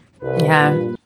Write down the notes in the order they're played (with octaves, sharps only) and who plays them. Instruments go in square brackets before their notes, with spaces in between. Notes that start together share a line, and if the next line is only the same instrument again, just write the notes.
[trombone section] C2 [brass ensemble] B4
[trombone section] G2 A#2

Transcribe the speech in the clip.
ja,